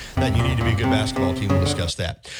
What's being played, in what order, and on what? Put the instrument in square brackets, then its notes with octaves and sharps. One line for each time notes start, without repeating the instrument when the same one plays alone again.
[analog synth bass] F#2 [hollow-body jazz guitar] C3
[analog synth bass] F2
[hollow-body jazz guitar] A#2
[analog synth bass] F2
[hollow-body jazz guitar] A#2
[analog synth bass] F#2
[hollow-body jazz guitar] C3
C3
[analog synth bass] G2 [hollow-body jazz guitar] C#3
[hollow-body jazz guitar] D3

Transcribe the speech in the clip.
that you need to be a good basketball team. We'll discuss that.